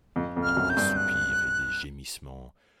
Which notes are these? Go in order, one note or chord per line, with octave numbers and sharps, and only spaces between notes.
F2
F2
F6
F#2
G6
G2
F#6